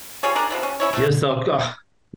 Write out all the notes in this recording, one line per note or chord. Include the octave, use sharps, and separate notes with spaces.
G3 F4 G#4 C#5
D4 G#4 A#4
C3 F3 B3
C#4
C#4 E4 C#5
C3 A3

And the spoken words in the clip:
Jeste, ah,